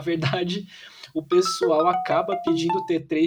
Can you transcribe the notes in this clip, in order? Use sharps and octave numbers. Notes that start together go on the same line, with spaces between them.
D#6
E6
A#4
D#6
F#5
E5
F5
E4
A5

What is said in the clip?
verdade, o pessoal acaba pedindo T3